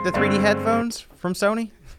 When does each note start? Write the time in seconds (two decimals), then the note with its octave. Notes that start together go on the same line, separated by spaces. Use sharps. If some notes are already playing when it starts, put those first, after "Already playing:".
Already playing: G2 G#3 C4 C6
0.14 G2 D3 G#3 C4 D5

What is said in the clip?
the 3D headphones from Sony